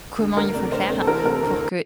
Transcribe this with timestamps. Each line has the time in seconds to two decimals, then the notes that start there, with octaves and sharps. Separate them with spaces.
0.19 D2
0.37 D2 A#4
0.54 C3 D5
0.72 D2 C5
0.89 C3 C5
1.00 A4
1.07 E3 A#4
1.25 C3 A#4
1.43 D2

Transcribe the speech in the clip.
comment il faut le faire pour que